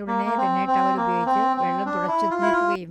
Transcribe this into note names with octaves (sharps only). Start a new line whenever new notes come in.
A#3
A#3
C4
C4
A#3
C4
C4
D4
E4
F4
E4
F4